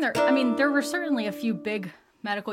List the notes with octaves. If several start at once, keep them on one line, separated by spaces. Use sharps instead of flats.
D4 E4 A#4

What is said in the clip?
there, I mean, there were certainly a few big medical